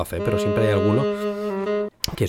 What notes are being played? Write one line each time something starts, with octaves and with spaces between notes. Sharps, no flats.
G#3
G3
G#3